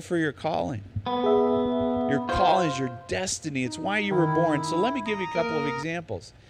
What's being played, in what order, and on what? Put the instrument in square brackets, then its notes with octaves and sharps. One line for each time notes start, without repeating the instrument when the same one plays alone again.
[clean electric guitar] B3
[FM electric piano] G#4 E5
[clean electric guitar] F4 C5
[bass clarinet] D#4
[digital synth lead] D#3 [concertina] E4
[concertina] A#5 D#6
[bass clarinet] A#3 [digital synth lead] A#4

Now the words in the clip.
for your calling. Your calling is your destiny. It's why you were born. So let me give you a couple of examples.